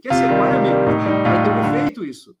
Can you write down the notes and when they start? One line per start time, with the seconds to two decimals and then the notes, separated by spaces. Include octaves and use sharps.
0.10 C3 F4
0.29 D#3 G3
0.48 C3
0.68 D#3 G3
0.86 A2 D#4
1.06 G3 D#4
1.25 A2 F4
1.44 G3
1.63 D3